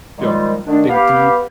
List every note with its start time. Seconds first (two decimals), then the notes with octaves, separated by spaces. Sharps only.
0.18 A#2 D#3 F3 G3 G#3 F4
0.67 D3 D#3 A3 D4
0.89 B3 G4 F5